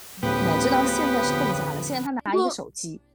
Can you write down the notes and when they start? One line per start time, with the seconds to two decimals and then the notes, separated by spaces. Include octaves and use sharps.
0.23 D1 A1 A2 C#3 F3 B3 G4 B4
1.20 F2 D3